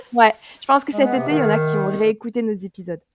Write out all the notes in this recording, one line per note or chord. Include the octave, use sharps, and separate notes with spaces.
G#3
B3
C3
D#3